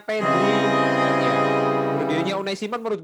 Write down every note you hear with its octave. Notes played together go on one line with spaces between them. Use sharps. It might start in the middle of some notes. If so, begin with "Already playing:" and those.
C#3 E3 G3 C4 G#4 D#5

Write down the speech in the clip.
Pedri, eh, ya bunuh dirinya Unai Simon menurut